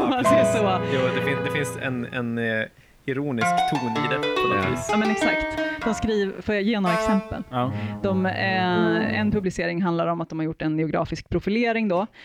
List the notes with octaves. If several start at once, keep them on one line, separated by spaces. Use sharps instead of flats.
F2 A#2 G3 G#4 B4 E5 C6
F3
F#5
A5
D3
B4
F#4
E2
G#4
G4
D#4
D#4
F2
A3
G#2
G#2
A2
A3
G#1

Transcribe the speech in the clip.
Ja, Alltså, så, Jo, det, fin, det finns en, en eh, ironisk ton i det på något Ja. vis. ja, men exakt. De skriver, får jag ge några exempel? Ja. De, eh, en publicering handlar om att de har gjort en geografisk profilering då,